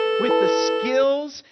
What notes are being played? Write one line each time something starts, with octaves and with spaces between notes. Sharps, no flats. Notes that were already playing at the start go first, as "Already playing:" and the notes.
Already playing: A4 B4 A5
E4 B4 A5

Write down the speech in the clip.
with the skills